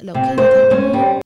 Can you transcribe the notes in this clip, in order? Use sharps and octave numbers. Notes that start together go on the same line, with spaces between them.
C3
C5
C#4
G3